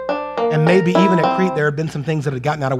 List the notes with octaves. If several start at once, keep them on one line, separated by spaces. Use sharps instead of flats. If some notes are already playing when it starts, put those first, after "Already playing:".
Already playing: C5
D4
A#3
A#4
E4
C4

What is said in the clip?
And maybe even at Crete, there have been some things that had gotten out of